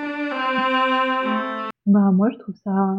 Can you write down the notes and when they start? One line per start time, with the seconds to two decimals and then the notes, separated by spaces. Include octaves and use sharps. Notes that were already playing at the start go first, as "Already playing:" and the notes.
Already playing: D4
0.32 C4
1.21 A3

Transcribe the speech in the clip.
Bah, moi, je trouve ça,